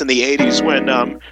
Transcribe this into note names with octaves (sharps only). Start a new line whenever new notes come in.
F3 G#3 B3 D4 D#4 D5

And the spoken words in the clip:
in the 80s when um,